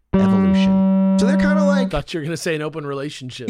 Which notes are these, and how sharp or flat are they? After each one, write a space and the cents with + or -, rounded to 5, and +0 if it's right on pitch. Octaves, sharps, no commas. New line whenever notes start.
G3 -35